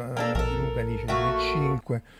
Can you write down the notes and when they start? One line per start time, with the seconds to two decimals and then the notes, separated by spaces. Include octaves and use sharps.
0.17 A#3 D4 A4
0.35 A#1 A4 A#4
1.08 A3 A#3 F#4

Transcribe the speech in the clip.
Luca dice 2,5.